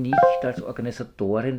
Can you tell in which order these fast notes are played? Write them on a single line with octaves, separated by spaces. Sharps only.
G5 F5 C5